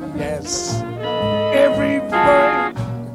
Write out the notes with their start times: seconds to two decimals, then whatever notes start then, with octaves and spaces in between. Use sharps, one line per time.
0.44 F4
1.00 A4 D#5 B5
2.12 F4 F#4 G#4 F5 A5